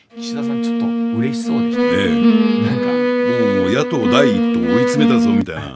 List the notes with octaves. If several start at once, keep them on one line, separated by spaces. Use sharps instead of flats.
A#3
A#3
B3
A#3
B3
B3
A#3
B3
A#3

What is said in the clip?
岸田さんちょっと嬉しそうでしたよね。ねなんか。もう野党第一党追い詰めたぞみたいな。